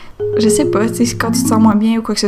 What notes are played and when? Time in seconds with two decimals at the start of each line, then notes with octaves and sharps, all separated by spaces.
0.19 G#2 G#4
0.33 G#4
0.40 F3
0.47 G#4
0.61 A#2 F4
0.82 F3
1.03 G#2
1.22 F3 A#3
1.34 C4
1.45 G#2 D#4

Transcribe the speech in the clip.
Je sais pas, tu sais, quand tu te sens moins bien ou quoi que ce